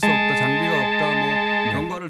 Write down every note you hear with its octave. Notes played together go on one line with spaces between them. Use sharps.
G#3 A5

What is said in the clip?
수 없다. 장비가 없다. 뭐 네. 경과를